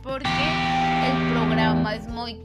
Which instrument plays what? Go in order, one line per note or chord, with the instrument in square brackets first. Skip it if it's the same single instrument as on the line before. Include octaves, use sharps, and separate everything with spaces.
[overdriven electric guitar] E2 G4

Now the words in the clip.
porque el programa es muy